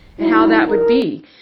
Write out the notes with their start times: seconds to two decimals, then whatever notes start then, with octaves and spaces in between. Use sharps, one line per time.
0.19 F#3 D#4 E4
0.67 D4 A#4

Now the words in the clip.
and how that would be.